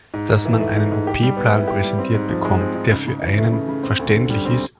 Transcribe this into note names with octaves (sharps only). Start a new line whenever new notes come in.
G#2
G#2
E3
A3
G#2
G#2
G4
G3
B3
E4
G4
G3
C4
G#2
F3
G#3
C4
G#2
C#3
C#3
E3
A3
C#3
C#3
C4
D2
D3
G3
C4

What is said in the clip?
dass man einen OP-Plan präsentiert bekommt, der für einen verständlich ist